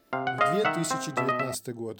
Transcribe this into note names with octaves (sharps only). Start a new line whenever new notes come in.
C3 F5
F#5
G#3 D#5 F5
D#3 E5 F#5
C4
B2 E5
D#5
E5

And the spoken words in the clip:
в 2019 год?